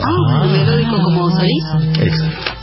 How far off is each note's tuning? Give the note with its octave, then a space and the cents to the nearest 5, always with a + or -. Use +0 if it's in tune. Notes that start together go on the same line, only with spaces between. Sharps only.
D3 +40
E3 -5
D#3 +30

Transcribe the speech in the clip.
Ah, melódico como Solís. Ex-